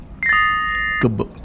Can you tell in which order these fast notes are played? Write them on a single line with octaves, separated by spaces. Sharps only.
C7 A#6 A6 D#6